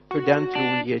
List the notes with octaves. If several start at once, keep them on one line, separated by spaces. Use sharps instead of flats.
F#4
D4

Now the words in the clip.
för den tron ger